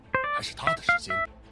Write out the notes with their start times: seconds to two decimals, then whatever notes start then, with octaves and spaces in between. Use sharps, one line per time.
0.15 C5
0.24 D5
0.67 E5
0.89 F5
1.10 E5